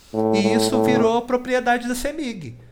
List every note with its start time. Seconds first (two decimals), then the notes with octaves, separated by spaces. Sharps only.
0.14 A2
0.43 A2
0.71 A2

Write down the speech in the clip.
e isso virou uhum. propriedade da CEMIG.